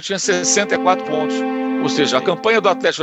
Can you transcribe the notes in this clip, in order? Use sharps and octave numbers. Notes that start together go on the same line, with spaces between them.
A3 C4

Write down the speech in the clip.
tinha 64 pontos. Ou seja, Perfeito. a campanha do Atlético